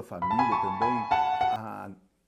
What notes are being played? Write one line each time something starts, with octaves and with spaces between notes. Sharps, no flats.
B5
A5
G#5 B5
A5 C#6
G#5 B5
F#5 A5
F#5